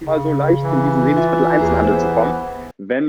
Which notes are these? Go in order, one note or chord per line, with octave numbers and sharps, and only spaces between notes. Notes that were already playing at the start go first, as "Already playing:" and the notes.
C#3
E3
F4 E5
D#2 G#4 A#5
B3 C5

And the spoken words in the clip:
mal so leicht, in diesen Lebensmitteleinzelhandel zu kommen, wenn